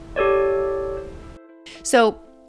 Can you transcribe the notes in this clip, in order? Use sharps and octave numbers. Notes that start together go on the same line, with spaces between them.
G4 A4 C#5 D5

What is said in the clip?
So,